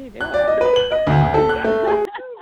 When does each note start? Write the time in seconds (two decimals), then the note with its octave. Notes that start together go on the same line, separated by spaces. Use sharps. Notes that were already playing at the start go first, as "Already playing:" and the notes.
0.21 F#6
0.34 D5
0.48 D#5
0.61 B4
0.76 F#7
0.92 D#5
1.07 D2
1.21 D2
1.34 A4
1.49 F#6
1.64 A3
1.87 G#4